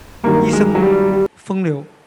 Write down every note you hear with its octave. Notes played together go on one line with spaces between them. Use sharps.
G2 D#3 F#3 A#3
G#3
F#3
G3
G3